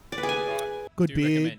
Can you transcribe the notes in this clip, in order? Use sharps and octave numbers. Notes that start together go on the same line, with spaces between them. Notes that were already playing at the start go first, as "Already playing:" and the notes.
D5
B4
G#4
G#5